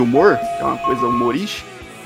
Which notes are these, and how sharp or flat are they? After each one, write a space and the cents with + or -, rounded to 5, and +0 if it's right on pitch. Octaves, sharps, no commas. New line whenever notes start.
F5 -30
C#6 -40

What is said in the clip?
humor, que é uma coisa humorística,